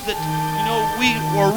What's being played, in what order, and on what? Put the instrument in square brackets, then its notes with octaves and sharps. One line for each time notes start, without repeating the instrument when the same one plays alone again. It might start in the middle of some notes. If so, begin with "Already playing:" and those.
[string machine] D#3 D6 G6 [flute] A5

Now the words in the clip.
that you know we are